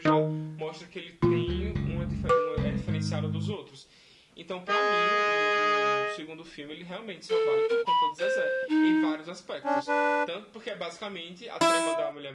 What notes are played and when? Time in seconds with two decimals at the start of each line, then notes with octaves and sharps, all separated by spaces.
0.05 D#3 D#4
1.22 A#2 E3 A3 F4
1.47 D2 D3 F#3
1.75 F#1 C#2 D3
2.29 B4 D6
2.57 F1 C2 G#3
2.88 G#2 D#3
4.70 G#4 D#5
7.30 A4
7.69 A#4
7.86 B5
8.19 C5
8.69 D#4
9.65 C#4 D4
9.88 D4 B4
11.61 E4